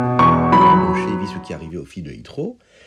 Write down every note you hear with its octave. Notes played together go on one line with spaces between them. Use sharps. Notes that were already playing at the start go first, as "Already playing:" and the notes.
Already playing: B2
E2 C#6
F#3 B5